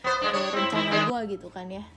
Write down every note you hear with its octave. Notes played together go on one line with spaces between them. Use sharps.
B3 C5
G2 G#3 D4
D4 C#5
C4 E4
D#3 E4
D#3 G#3 D4